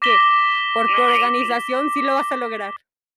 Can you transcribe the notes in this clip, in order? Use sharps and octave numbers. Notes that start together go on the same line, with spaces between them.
D6 A#6 B6 E7 G7